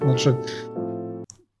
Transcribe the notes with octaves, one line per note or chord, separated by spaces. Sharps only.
A#2 G3 C4 D#4 F#4 A4
A2 F3 A3 C4 F4